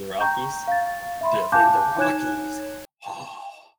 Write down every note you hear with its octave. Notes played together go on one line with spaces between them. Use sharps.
G5 A#5 C#6 G6
F5 A6
E5 B5 C6
F5 G#5 A5 D6 F#6 G6
D#4 C#5 G#5 F#6 G#6 E7